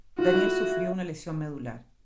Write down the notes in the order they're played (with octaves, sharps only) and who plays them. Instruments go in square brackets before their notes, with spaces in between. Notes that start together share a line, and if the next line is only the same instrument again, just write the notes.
[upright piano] F4 [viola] F#4
[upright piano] E4